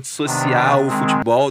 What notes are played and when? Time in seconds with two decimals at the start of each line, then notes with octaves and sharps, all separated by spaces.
0.24 C3 D#3 B3 D4
0.87 D#3 G#3 C4